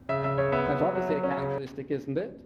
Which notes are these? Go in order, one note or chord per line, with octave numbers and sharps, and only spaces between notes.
C#3 E5
C#3 E5
C#3 C#5
B3 E5
B3
F#3
F#3
F#3
C#4
C#3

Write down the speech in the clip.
That's obviously a characteristic, isn't it?